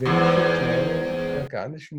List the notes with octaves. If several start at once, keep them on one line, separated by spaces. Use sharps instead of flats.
E2 G#2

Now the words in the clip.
welche kleinen organischen